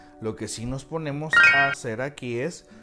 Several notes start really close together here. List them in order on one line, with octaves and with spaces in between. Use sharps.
A#6 F6 G6 D#7 C#7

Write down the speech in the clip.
lo que sí nos ponemos a hacer aquí es